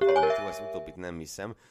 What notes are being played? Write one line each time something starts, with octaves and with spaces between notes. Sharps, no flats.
G4
C#5
G#5
A#4
E5